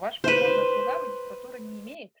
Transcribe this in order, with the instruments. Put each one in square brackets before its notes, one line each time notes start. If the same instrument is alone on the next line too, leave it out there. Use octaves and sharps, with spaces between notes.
[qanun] B4 C5